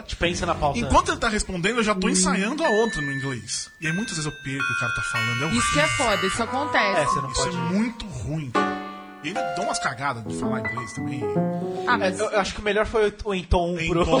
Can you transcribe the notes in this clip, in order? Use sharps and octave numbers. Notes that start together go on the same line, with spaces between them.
G1 F2
F#3
A6
G6 E7
C#6 F6 F#6 D#7
C#6 A#6 C#7 E7 F#7
D6 G6 C7 D#7 F#7
C7 C#7 F7
D#6 A6 B6 F#7
B3
C#6
C6 C#6
B4
A#3
G3 D4 F#4 G#4 C#6 D6
C5 F5 G5
E2
A3
B6
C#6
D3
G#4
F3
F#3
F#4
G2